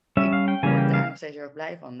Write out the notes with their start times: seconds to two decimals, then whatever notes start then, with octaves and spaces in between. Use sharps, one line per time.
0.17 G3 C#4 E5
0.33 F5
0.48 G5
0.63 C#3 E3 G3 A#3 C#4 G#5
0.78 G5
0.94 F5